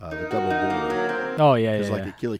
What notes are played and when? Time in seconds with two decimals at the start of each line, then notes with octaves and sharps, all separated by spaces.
0.10 D#4 A#4
0.31 F#4
0.50 D#4
0.70 A#3
0.90 F#3
1.09 C4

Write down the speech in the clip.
uh, the double border. Oh yeah, yeah, Because like yeah.